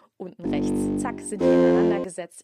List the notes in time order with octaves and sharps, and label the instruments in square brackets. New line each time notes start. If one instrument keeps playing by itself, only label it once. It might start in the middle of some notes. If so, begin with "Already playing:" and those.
[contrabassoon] G1
[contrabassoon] F2 [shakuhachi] C5